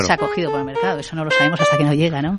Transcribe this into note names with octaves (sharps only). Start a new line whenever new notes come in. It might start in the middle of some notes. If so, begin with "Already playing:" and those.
G#4
A4
A#4
C5
D5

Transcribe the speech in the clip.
se ha cogido por el mercado. Eso no lo sabemos hasta que no llega, ¿no?